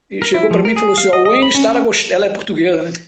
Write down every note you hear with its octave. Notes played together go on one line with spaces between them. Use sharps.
A#4
E4
F3
A#4
G#4
F5
D#5
D#5
B5
C#4
C#4